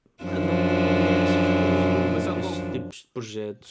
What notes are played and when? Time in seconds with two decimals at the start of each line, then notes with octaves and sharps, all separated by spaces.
0.23 F#2 F3 D4